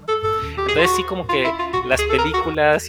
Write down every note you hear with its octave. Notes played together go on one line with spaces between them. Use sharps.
A4
A4
G4
G#4
F4
F#4
F4
E4
F4
F#4
G#4
A4
A#4
F#4